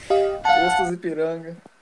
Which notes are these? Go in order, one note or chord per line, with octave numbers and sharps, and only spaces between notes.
G4 D#5 F5
F5 F#5 A5